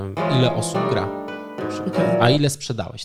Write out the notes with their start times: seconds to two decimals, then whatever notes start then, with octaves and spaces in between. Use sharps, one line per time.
0.17 E3 F3 G#3 C#4
0.75 G3 A3 D4 D#4
1.28 B4
1.58 G#2 B2
1.93 A#2 E3 F#3 A#4